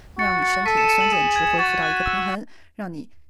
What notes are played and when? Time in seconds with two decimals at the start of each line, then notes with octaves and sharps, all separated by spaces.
0.19 F#4 A6 C#7
0.42 A6 C#7
0.66 A4 B6 D#7
0.77 C#7 E7
0.84 D#7
0.89 C#7 E7
1.01 D#7 F#7
1.12 G#4 C#7 E7
1.36 G#6
1.59 F#4 A6
1.82 F#6
2.06 E6